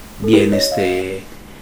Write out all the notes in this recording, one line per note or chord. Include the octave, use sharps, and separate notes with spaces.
A4
E4 G4 A#4 B4
C#5 D#5
D#5 F5